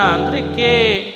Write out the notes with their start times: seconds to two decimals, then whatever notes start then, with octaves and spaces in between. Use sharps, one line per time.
0.02 E2 D3 F#3 A3 G5
0.12 F#5
0.22 G5
0.61 E2 D3 F#3 A3 F#5